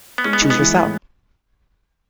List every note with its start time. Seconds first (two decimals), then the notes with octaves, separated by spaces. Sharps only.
0.18 B3
0.24 G#3 C#4
0.33 B3
0.42 D#4
0.50 B3
0.58 E3
0.75 A2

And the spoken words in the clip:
choose yourself.